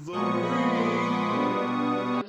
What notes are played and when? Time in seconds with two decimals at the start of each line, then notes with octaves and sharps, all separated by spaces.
0.12 A#2 F3 G#3 B3 C#6 D#6
0.42 B5 C#6
0.71 C6 D6
1.02 C#6 D#6
1.31 B2 G3 B3 D4